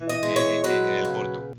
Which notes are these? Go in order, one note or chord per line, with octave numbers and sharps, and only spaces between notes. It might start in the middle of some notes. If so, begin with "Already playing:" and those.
Already playing: E3
D#5
G#3
C#5
F#3 B4
C#3